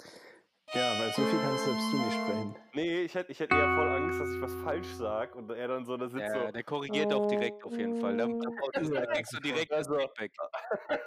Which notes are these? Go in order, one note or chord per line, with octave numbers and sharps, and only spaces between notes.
D#5 F#5
A3 C#4 A4 C5 C6
A#4 F5
F2 C4 F#4 D#6
G#3
A#3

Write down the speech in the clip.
Ja, weil so viel kannst selbst du nicht sprechen. Nee, ich hätte ich hätt eher voll Angst, dass ich was falsch sage und er dann so da sitzt. Ja, so. der korrigiert auch direkt auf jeden Fall. Da, da, da kriegst du direkt also, das Feedback.